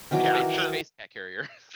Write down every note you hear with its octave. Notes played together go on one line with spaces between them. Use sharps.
D#3 E3 F#3 D6